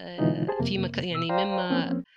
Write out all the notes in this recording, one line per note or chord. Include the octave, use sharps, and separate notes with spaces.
B2 D3 E3 G#3 D#4 F4
G4 G#4 C5 A5
F2 C3 A#3
B2 E6
C5 D5 F5 G5 A#5 C6
F3 A#3 C4 C#4